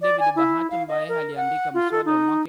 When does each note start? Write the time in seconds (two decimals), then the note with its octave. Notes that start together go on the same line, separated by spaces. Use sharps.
0.02 D5
0.20 G#5
0.36 E4
0.70 F5
0.88 D#5
1.09 A#4
1.36 F#5
1.74 F4
1.91 A4
2.05 D#4